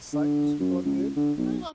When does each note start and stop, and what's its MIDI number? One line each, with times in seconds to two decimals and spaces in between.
0.13 0.54 50
0.60 0.79 42
0.85 1.10 37
1.16 1.32 50
1.38 1.58 35